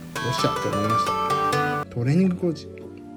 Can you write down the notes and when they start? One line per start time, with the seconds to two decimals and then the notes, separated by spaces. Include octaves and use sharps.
0.16 A3 E4
0.38 G3 A4
0.56 B4
0.62 D3
0.73 D5
0.84 G3
0.90 D5
1.06 G3 A4
1.30 D3 G4
1.52 D3 B3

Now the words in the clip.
よっしゃと思いましたトレーニングコーチ